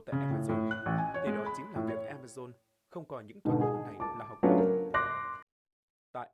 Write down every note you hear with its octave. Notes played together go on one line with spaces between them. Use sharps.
C#3
A2
A2
F#6
A1
G#5
C#5
G#3
B5
A2
C#5
G#2 B2 D3
G#4
A5 D6
F#3 A3 B3 C#4 D4 F4
A#4
C6 D6 F#6 A#6